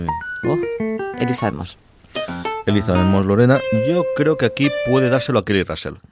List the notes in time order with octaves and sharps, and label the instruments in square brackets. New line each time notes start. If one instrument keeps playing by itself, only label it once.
[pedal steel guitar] A#5
F#6
F4
A#4
A3
G4
B3
C#6
[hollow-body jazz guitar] D#5
F2
A4
A2
D#4
[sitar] C5
D5